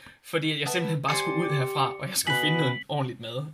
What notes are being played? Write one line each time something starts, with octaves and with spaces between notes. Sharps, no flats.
B3 B4 E5 A5
G4 C5 D5 G#5 C#7
B2 G#4 B4 B6 F#7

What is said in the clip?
Fordi jeg simpelthen bare skulle ud herfra, og jeg skulle finde noget ordentligt mad.